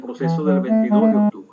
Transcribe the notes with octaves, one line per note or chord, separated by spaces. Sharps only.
E3
F#3
A3
G#3
A3
G#3